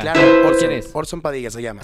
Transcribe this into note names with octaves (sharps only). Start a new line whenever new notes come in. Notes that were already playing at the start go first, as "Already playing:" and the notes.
E4 B4 C5